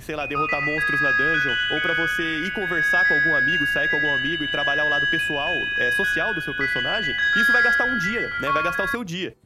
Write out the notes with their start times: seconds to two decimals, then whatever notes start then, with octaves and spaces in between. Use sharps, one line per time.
0.21 D#7
0.35 D#6
0.49 B6
0.63 B6
0.78 G#6
0.91 G#6
1.06 D#7
1.20 D#7
1.34 F#6
1.49 F#7
1.63 F#6
1.77 C#7
1.92 C#7
2.06 F#7
2.20 F#6
2.34 C#7
2.49 F7
2.62 G#6
2.77 G#6
2.91 G#6
3.05 B6
3.19 G#6
3.34 G#6
3.48 F7
3.62 G#6
3.77 G#6
3.90 B6
4.05 F#7
4.19 G#6
4.33 F#7
4.48 F#7
4.62 G#6
4.77 G#6
4.91 F#7
5.05 F#7
5.19 D#7
5.33 F#7
5.47 G#6
5.62 F#7
5.76 G#6
5.90 F#7
6.04 F#6
6.18 F#7
6.33 F#6
6.48 F#7
6.61 B6
6.76 F#7
6.90 F#7
7.03 B6
7.18 G#6
7.33 F6
7.47 G#6
7.61 B6
7.75 F6
7.89 G#6
8.04 B6
8.17 B6
8.32 F6
8.47 C#6
8.60 F6
8.74 G#6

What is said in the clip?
sei lá, derrotar monstros na dungeon, ou pra você ir conversar com algum amigo, sair com algum amigo e trabalhar o lado pessoal, é, social do seu personagem, isso vai gastar um dia, né? Vai gastar o seu dia.